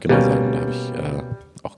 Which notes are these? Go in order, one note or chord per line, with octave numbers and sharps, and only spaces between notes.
B2 G3 A#3 C#4